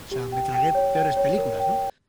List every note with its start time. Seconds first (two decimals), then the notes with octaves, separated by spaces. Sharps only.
0.11 G4
0.32 G5
0.54 G5
0.75 C#5
0.96 G5
1.17 C#5
1.38 A#4
1.59 G5